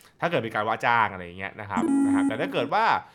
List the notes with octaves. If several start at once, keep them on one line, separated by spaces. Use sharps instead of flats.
A#3
E4
C#4